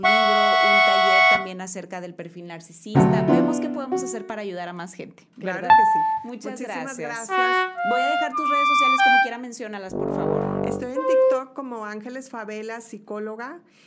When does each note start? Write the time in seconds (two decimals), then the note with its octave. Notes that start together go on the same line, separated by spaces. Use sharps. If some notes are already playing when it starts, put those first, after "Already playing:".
0.04 E5 F#5 C#6
2.94 D2 C3 F#3 A3
3.28 B3 D4 E4 F4
3.92 F#4
5.70 A5
7.31 F#4
7.78 F5
8.35 D6
8.99 G5
9.91 G1
10.96 C5